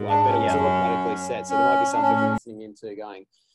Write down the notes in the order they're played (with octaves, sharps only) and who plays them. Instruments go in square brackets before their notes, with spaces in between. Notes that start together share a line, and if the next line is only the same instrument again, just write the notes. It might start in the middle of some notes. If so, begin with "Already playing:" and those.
Already playing: [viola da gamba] G#2
[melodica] D4
C#4
[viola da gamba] F#2
[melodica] C#4
D4
[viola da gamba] A2 [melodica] C#4
[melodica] C#4